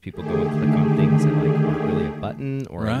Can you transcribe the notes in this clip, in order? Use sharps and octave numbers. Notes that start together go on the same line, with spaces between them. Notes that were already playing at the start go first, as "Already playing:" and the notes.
D3 D#3 A3 G4 G#4